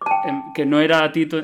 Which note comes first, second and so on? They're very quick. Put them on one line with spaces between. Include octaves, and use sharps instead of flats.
D6 A5 G5